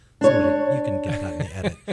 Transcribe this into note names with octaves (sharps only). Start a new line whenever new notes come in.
D4 C#5